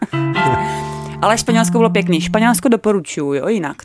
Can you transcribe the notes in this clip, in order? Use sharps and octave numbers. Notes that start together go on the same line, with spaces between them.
C#3 E4
D2 F4 G4 E5 F5 A5
F3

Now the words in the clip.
Ale Španělsko bylo pěkný. Španělsko doporučuju, jo, jinak.